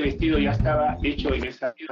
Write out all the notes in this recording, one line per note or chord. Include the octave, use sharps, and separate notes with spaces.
D#2
C3
G#3
A2
C3
B3
F2
D#4
C4
C#2